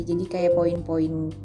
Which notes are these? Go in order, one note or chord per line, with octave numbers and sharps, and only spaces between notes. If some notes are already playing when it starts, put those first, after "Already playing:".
F4
C5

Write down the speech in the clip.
Jadi kayak poin-poin